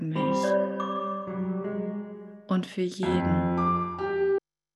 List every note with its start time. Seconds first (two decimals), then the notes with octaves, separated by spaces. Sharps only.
0.16 G3 C4 F4 B5
0.43 C#5 D5
0.80 D6
1.27 F#3 G3
1.64 G#3
3.03 F2
3.58 D6
3.99 G4